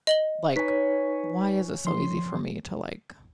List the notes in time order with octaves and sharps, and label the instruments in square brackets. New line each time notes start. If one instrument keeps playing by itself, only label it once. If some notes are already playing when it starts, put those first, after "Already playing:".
[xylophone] D#5 F#7 G7
[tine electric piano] D#4 B4 B6 [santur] C#5 G#5
[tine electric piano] F3 C6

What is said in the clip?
like, why is it so easy for me to like